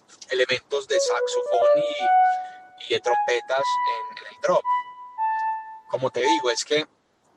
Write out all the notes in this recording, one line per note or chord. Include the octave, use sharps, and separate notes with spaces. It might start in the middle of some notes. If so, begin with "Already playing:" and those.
C#5
B4
B4
B4
D5
F5
D5
F#5
G#5
B5
B5
A5
A5